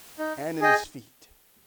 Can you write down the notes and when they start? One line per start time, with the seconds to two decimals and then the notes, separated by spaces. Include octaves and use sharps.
0.19 D#4
0.61 G#4 D#5 G5